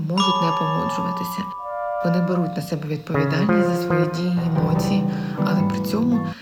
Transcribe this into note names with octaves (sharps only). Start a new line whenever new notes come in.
G#4 C#5 A5 B5 D6
D5 F5
C#3
F3
F3
E1 A4 D#5 F#5 A#6
F#1 C2 B2 E3 D#4 G5
C#3 G3 D#4 A4
D#3 E3 G3 A#3 B3 D4
E1 G#2 A3 C#7
F5 A5 C#6 A6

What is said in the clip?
можуть не погоджуватися. Вони беруть на себе відповідальність за свої дії і емоції, але при цьому